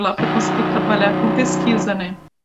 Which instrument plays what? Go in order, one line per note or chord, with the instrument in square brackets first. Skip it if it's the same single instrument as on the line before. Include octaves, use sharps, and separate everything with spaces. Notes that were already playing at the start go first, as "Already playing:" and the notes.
[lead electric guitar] D#3 F#3